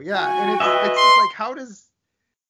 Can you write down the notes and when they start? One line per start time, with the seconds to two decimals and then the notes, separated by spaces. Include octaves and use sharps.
0.14 F#4 G#5
0.60 B4 D#5 E5
0.97 C6